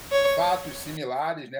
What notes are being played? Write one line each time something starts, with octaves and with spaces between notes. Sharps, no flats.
C#5